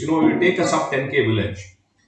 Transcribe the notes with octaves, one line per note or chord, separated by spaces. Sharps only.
A#2 A3 C4 D#4 F4 F#4
C#5 F5 D6 B6